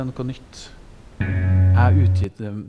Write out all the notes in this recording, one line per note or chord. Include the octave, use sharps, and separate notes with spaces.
F#2